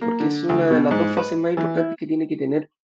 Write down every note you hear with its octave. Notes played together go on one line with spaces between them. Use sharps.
A#3
D3
D2
B2
G#2
B4
E3
E4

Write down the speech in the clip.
Porque es una de las dos fases más importantes que tiene que tener